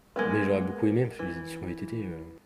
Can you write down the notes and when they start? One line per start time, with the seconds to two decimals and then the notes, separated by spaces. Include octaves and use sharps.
0.16 G#3 A#3 B3
1.19 E3